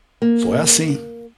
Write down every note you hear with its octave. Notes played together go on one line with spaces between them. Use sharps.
A#3